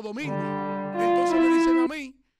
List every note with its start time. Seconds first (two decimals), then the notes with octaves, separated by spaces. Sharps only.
0.22 D3 G3
0.95 F4
1.32 E4